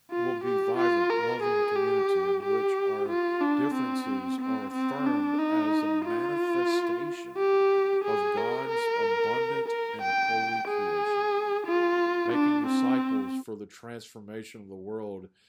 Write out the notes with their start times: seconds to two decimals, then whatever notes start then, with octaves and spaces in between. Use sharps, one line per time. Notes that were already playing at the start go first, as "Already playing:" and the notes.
0.11 F4
0.44 G4
0.77 F4
1.10 A#4
1.43 G#4
1.76 G4
2.43 G4
3.08 F4
3.41 D4
3.74 C4
4.41 C4
4.73 C4
5.06 D4
5.39 D#4
6.05 F4
7.37 G4
8.04 G#4
8.37 A#4
8.70 A#4
9.68 A#4
10.02 G5
10.68 G#4
11.67 F4
12.32 D4
12.66 C4